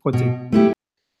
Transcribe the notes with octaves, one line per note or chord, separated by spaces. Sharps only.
B2
A3 E4 G4